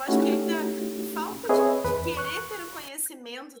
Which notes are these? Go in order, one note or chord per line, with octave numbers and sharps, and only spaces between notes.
A3 C#4 D#4 E4 F#4 G4
C4 G#4 B4 C#5 D#5 E5
E2 B4
C#6 F#6